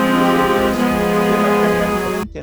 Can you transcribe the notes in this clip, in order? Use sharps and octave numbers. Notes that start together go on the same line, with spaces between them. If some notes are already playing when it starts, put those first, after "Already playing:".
Already playing: F3 G#3 C4
G4
F3 G#3 B3 G#4
F#3